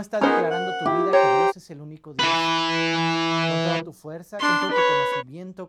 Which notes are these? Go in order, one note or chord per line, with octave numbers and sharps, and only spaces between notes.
B3 C#4 D#4 G#4 A#4 C5 C#6
F#5
E4 G4
C5 C#5 G5 A#5
E3 B4
D4 C6
B4 C#5